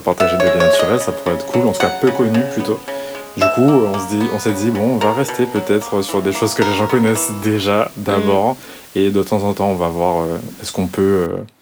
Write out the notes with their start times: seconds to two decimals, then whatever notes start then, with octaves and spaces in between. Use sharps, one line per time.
0.20 B3 E5
0.40 C#5
0.47 G#3
0.60 C#5
0.73 G#3
0.79 D#5
1.00 C#3
1.26 C#3
1.54 F#3
1.80 C#3 F#5
2.07 C#3
2.34 C#3
2.60 B3
2.88 C#3
3.15 G#3
3.41 B2 E5
3.68 A#3
3.94 A#3
4.21 B3
4.49 C#3
4.75 C#3
5.01 B2 A#4
5.28 B2
5.56 F#3
5.81 A#3
6.09 E3
6.35 A#3
6.61 B3 A#4
6.89 B3
7.15 E3